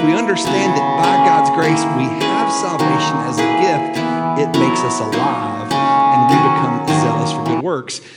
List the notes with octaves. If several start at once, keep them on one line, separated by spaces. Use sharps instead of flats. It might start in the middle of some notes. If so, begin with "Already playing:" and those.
Already playing: A#3 E4 B4
C#3 F#3 B3
A#3 C#4 G#4 B4
D#3 A#3 E4
G#3 C#4 G#4 B4
D#3 F#3 A#3 D#4
A#3 E4 G#4 B4
E3 B3 E4
F#3 B3 E4 A#4
F#3 A#3 D#4
C#3 G#3 C#4
D#3 F#3 C#4 F#4
D#3 F#3 A#3
E3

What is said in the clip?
we understand that by God's grace we have salvation as a gift, it makes us alive and we become zealous for good works.